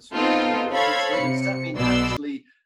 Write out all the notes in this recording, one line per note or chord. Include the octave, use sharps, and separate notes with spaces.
B3 C4 D#4 F4 A4
A4 C5 C#5 F5 B5 G#6
C3 C#7
B1 B2 B3 D5 C6 E6